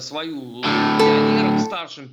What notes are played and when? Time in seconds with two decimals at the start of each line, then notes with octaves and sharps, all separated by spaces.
0.64 A2 D3
0.99 A4